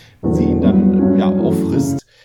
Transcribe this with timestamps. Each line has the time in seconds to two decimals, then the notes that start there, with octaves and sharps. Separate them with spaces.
0.23 E1 E2 D3 F#3 A3
0.61 G1 G2 F#3 B3
0.99 G2 F#3 C#4
1.37 F#2 E3 A3
1.76 C#3